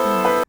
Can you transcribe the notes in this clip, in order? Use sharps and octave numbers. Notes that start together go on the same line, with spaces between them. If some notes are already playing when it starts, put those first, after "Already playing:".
Already playing: B3 E4 A4 C5
B4